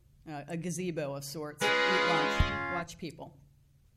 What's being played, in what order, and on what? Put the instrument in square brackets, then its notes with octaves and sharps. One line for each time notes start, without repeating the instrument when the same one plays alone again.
[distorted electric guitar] G#3 [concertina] C#4 F4 F5 [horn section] G#4 B4